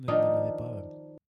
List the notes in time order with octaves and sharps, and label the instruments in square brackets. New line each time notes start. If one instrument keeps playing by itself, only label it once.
[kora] D#3 F3 D4 D#4